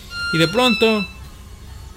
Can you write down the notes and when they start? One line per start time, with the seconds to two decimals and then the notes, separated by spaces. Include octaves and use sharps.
0.13 F6
0.57 E6